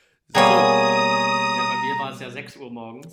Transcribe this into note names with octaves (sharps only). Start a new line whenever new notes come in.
B2 G3 A#3 G#4 C#5 A#5 D#6